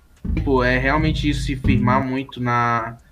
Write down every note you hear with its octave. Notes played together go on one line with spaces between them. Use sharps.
G#1 E2
C#2 C3 E3
C3
G#1 A#2 G#3